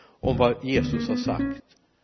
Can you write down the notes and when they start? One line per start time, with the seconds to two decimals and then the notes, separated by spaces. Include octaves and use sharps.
0.23 G#1 F#2 D3
0.74 E1 D#2 D3 B3
0.93 A#3
1.09 B3
1.26 A#2 C4
1.31 A#1
1.39 C#4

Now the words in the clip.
om vad Jesus har sagt